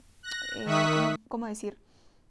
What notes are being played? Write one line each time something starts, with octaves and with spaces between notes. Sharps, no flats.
F#6 A#6
D#3 E5 C#6 D#6 F#6 B6